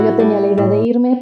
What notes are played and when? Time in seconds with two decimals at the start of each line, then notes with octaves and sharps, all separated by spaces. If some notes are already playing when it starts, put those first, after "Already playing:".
Already playing: A2 E4 F#4
0.20 G3
0.58 A2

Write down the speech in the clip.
yo tenía la idea de irme